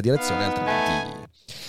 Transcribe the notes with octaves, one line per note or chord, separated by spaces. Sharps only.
B3 D#4 F5
A3 G#5